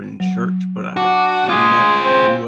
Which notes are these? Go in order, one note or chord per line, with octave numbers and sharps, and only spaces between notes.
F#3
D4 F#4
G#3 F4 G#4
C4